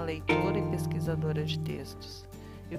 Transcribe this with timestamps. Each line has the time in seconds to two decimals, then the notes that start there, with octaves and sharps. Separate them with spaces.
0.29 D#3 F3 D#4 F4 A4 A#4